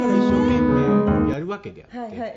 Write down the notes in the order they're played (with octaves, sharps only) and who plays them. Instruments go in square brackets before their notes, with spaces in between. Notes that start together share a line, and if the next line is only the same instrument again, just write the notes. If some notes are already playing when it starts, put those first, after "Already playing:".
Already playing: [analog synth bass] B3
[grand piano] G#3
D#2
D#2
C#3
G#3
D#2